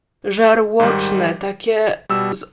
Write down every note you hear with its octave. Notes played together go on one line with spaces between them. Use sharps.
G#2 D#3 G3
B2 G3 E6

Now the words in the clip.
żarłoczne, takie z